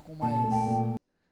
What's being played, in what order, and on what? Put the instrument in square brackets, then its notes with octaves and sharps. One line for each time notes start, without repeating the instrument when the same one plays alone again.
[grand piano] A#2 [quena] A5
[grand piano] A3
[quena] G5
[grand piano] A#2